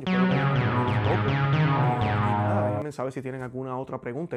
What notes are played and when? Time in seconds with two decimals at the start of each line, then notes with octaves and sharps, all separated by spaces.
0.07 F#3
0.31 C#3
0.56 B2
0.65 G#2
0.71 B2
0.88 G#2
1.04 G#2
1.28 C#3
1.53 D#3
1.65 C#3
1.77 B2
2.01 G#2